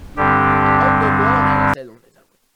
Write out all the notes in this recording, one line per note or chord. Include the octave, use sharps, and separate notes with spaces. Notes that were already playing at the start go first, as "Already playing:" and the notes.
G2 D3 G3 C4 G4